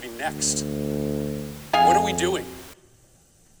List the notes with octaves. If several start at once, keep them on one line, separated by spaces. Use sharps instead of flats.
D2
F2 G#4 F5 G#5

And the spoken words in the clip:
be next. What are we doing?